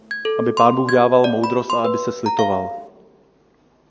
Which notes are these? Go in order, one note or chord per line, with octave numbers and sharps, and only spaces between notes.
G#6
A4
C6
G#6
D5
B5
C6
B4
A#5
F5